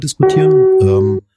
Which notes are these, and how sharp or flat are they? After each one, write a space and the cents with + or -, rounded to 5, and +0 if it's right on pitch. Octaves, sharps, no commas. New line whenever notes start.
F#4 +40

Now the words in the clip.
diskutieren. Ähm,